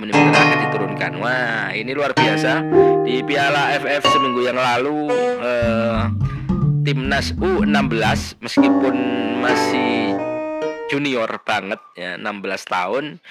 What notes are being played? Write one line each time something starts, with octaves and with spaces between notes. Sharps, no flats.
B2 D3 D#3 G#4
D3 F4 F#4 D#5 G5
D#3
F4 G4
C#5 F7
B3
A2
G1
C#3
D#4
F3
D3
G#3
E2
C#2
G#3
D#3
E1
G2 C#4
B2 F#4 A4
D#4
A#4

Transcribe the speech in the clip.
menit terakhir diturunkan. Wah, ini luar biasa. Di Piala FF seminggu yang lalu eh, timnas U16 meskipun masih junior banget ya 16 tahun.